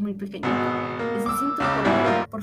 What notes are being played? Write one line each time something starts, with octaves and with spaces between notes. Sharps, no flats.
G#1 B2
A#3
D6 E6
C#2 C#3 D6
G#2 B2 G3 E4
A#3 F4 A#4